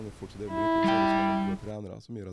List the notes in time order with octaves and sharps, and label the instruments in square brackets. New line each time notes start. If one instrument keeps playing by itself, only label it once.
[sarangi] E4
[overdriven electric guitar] G3 G5